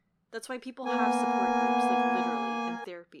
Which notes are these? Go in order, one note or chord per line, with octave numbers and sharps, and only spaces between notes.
A#3 B3 G#5